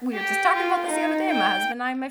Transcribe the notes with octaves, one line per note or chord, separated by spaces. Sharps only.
G4
F4
D#4
G5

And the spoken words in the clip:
We were just talking about this the other day, my husband and I and my